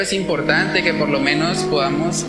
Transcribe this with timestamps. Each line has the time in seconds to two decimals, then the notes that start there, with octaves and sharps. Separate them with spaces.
0.13 D#3 G#3 B3 D#4 F4
1.25 F4
1.53 F#4
1.81 F4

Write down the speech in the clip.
es importante que por lo menos podamos